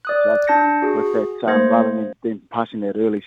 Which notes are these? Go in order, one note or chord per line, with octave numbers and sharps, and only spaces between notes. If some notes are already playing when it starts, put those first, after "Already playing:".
D5 D#6 F#6
D4 A5 G6 A#6 C#7
F#4 G#4
A3 A#3 C5 G#6 A#6